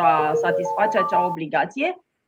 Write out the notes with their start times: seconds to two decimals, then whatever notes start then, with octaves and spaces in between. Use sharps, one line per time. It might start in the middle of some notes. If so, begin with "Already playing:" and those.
0.03 F5
0.19 A#4
0.34 A#4
0.49 C#5
0.65 A5
0.82 A5
0.97 D6
1.13 A5